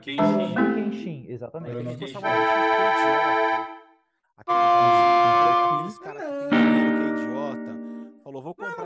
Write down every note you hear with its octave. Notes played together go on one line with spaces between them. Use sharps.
E3 G#3 D4 B4 E5 A5
A3 B3 C4 E4 G4 A4
E4 A4 G5
F4 C6 D6
A#3 D4 D#4 G4